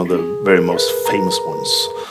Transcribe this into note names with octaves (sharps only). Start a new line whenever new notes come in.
G#4
A#4
B4
A#5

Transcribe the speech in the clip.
of the very most famous ones.